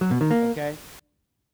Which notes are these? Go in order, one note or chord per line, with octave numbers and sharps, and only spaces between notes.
F#3
B2
D#3
A#3